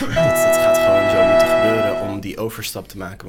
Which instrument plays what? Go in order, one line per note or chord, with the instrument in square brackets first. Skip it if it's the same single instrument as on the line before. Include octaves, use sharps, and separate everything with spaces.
[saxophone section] B2 E3 E5